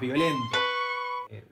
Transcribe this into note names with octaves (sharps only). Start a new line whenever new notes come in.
C6
B4 C#6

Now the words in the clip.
violento. Eh,